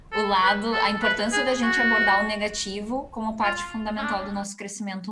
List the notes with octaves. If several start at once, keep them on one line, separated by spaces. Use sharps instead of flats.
A4
B4
A4
B4
G#4
F#4
F4
C#4
D4